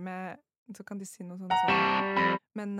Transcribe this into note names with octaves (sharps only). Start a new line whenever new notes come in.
F#5 A#5
C3 G3 D4 C#6 E7
F2 B5